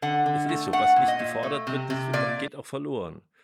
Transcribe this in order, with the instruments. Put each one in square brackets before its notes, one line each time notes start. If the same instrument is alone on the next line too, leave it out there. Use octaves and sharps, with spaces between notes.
[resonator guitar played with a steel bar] D3 F#5
D3
A3
A3 F#5
A#2
D#5
A#2
A3
C3
C3
A#2 D5